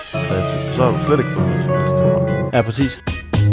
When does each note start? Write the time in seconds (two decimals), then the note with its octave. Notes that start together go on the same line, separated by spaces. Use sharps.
0.13 F2 C#3 E3 E5
0.29 D#5
0.75 D#2 C#3 F3
1.07 D5
1.37 F#2 C#3 F3
1.68 C#5
1.99 F2 C3 E3 G3
2.29 C5